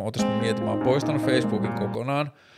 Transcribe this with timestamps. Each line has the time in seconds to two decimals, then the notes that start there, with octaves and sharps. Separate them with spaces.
0.19 G#3 C4
0.40 C4
0.61 C4 F4
0.71 D#4
0.81 A#2 C#4
1.02 A#2 D#4
1.12 D#4
1.23 C4 D#4
1.33 A#3
1.43 A#2 G#3
1.54 G3
1.64 A#2
1.75 G3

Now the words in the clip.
Ootas mä mietin, mä oon poistanut Facebookin kokonaan